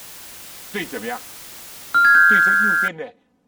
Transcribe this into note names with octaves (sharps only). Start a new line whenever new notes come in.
F6
G#6
G6